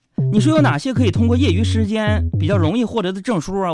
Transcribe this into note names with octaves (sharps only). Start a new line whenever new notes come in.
C3
B2
B2
G2
F#2
F#2
E2
G2
G2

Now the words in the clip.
你说有哪些可以通过业余时间比较容易获得的证书啊？